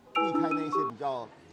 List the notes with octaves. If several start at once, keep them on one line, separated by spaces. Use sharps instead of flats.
E4 B4 G#5 E6 D7 F7
D4 E4 E6
D4 E6 D#7
G4 C#6